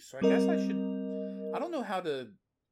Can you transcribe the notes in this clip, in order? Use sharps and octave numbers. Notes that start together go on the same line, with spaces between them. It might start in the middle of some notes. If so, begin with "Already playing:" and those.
G3 C4 A#4 D#5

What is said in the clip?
So I guess I should I don't know how to